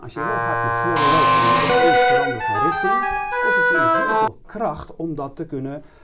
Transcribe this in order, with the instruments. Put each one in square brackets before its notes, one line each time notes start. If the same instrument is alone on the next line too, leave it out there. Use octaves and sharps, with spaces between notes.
[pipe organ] A#2
[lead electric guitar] E2 C4
[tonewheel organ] B4 [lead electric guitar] F#5
[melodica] A5
G#4
G5
G4
G#5
B4
E4
C5
A3